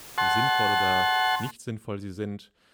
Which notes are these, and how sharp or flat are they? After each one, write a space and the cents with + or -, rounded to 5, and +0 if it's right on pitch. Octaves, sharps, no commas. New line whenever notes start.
F#5 +10 A5 -20 C6 +25